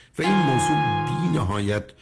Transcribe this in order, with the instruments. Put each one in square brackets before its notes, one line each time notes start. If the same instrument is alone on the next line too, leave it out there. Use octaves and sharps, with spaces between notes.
[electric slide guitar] D#3 F4 [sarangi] G#5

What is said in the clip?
و این موضوع بی نهایت